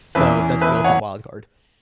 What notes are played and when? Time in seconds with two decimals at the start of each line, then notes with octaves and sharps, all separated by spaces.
0.15 E2 E3 C#4 B4 E5
0.61 B4 E5
0.84 C#5 F#5